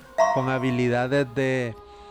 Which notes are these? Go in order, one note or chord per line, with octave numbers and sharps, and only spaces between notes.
E5 F5 A#5 C6 C#6